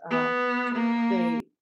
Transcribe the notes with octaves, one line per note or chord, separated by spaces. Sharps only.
B3
A#3